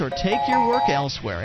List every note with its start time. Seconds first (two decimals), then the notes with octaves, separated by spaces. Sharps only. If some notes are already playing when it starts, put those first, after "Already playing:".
0.12 C#5 F5
0.32 F5 G#5
0.49 G#5
0.52 F#5 A#5
0.73 F5 G#5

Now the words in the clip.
or take your work elsewhere.